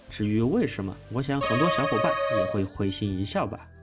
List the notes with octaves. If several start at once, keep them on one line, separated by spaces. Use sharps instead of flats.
C#5 D#5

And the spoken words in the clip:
至于为什么，我想很多小伙伴也会会心一笑吧。